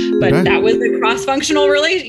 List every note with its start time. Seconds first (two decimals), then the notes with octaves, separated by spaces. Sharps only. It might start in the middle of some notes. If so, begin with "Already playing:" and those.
Already playing: A3 C4 F4
0.13 G#4
0.41 G4
1.51 G4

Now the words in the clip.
but Okay. that was a cross functional relation.